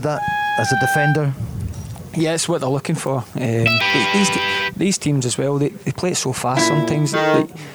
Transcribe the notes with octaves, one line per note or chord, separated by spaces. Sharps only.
G#5
G5
E5
G4 B4
A#2 E4
D#3 A4